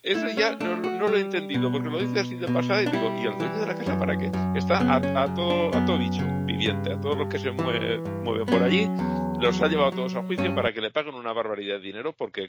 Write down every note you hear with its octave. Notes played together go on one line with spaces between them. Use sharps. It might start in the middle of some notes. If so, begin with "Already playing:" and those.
A3 E4
C#4
A3 D4
F#4
G3
B2
B2
B2
D4
G3 E4
E3
F#2
F#2
C#3 B3
C#4
F#2
D4
F#2 B3
C#3
G2
G2
E3
G2
B3
F#3 C#4
E2
F#3
F#3
G2 C#4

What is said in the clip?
Eso ya no, no, lo he entendido, porque lo dice así de pasada y digo, ¿y al dueño de la casa para qué? Está a, a, todo, a todo bicho viviente, a todos los que se mueven por allí, los ha llevado todos a juicio para que le paguen una barbaridad de dinero, porque